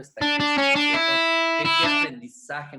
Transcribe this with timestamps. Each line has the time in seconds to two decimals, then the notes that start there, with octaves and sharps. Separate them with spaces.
0.22 D4
0.40 D4
0.58 C#4
0.75 D4
0.93 E4
1.65 E4
1.83 D4